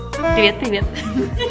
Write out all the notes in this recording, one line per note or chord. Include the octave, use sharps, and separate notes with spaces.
C#5
D4
E4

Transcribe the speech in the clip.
Привет, привет.